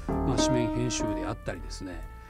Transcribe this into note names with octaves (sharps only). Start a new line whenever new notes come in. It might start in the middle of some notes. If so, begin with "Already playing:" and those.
D#1
D#4
D#4